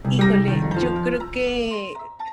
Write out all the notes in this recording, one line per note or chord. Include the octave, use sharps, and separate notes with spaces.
C2
G3
C2
D#3
F2
F3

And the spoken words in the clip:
Híjole, yo creo que